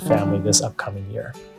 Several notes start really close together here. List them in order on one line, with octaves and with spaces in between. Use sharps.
F#3 D#3 D4 E3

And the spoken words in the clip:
family this upcoming year.